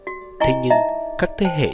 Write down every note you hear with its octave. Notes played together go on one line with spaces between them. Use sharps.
F#4
E4 D#5 G#5 A#5 C#6
D#4 D#5 E5 A#5
C5 G5 A5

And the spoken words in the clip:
Thế nhưng các thế hệ